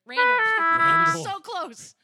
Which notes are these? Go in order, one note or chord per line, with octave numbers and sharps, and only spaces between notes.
B4
A4
E4
E4